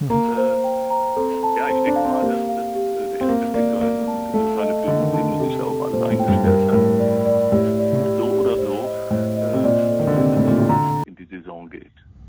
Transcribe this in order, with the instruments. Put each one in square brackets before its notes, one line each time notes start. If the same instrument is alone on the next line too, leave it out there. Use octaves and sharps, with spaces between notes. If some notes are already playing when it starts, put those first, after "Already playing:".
[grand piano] A#3 [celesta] A#5
[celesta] C5
G5
A#5
[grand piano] C4 [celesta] A4
[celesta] A5
[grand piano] C4 [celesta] C5
[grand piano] D4
[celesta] F5
[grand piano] C4
[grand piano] A#3 [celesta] G4
[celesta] F5
G4
F5
[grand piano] C4
[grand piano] A#3 [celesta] F5
[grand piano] A#3 [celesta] D5
[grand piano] A#3 [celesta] F5
[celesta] A5
[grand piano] A3 [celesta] A5
[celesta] D#5
[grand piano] D3 [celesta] D#5
[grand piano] D#3
[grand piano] D3 [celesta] A5
[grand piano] C3 [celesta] A4
[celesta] A4
[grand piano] A#2 [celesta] C5
[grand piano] A2
[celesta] G5
[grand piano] G2
[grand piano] G2 [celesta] A#4
[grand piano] A2 [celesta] A#4
[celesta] D5
D5
[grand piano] A2 [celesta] G4
[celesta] D5
G4
G4
C5
D#5
[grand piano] A2 [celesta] C5
[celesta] D#5
[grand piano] C3
[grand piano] A#2 [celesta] D5
[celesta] A4
[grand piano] D#3
D3
[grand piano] C3 [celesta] D5
[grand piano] A2
[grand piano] A#2 [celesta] A4
[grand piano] C3
[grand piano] D3 [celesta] A#5